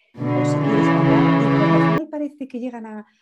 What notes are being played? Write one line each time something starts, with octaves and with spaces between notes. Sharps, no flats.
B2 D3
C#3 E3
C#3 E3
C#3 E3